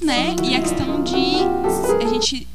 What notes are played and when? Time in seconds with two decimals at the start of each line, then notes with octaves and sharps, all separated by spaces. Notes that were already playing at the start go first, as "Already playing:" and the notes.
0.09 D4
0.16 D#4
0.24 E4
0.31 F4
0.37 D#3 E4 F#4
0.54 E4
0.63 F#2 D#4 F4
0.88 F#2 D#4 F4
1.06 F4
1.13 C4 E4 F#4
1.34 F#4
1.38 C4 F4 G4
1.64 F#2 G4 A4
1.84 B4
1.89 G#3 G#4 A#4
2.05 A4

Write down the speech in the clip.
né, Sim, e a é. questão de a gente